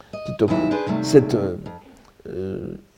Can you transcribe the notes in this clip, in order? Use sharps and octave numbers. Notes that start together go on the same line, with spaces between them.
D#5
D#2 C3 E3 F#3 E4
D4 G#4 B4 C5 D5
D#2 C3 F#3 G3 A3
F2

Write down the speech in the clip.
kitoku. Cette, euh,